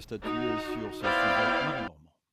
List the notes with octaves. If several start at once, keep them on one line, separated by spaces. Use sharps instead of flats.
D#4 F#4
B3 E4 C5 D5 F5 G5